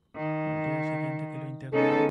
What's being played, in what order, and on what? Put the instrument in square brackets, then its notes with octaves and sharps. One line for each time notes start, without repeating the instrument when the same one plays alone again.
[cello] D#3
[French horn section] G#3 B3 A4 [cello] C#4 D#4